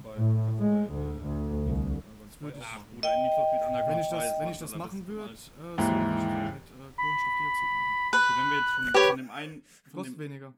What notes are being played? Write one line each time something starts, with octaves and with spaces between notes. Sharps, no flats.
A2
G#3
D2
D2
C2
D#5 G5
D#2 G#2 E3
B5
B4 F#6
G4 B4 C#5